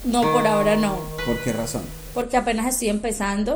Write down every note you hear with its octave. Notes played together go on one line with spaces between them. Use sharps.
D#3
B4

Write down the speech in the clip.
No, por ahora no. ¿Por qué razón? Porque apenas estoy empezando.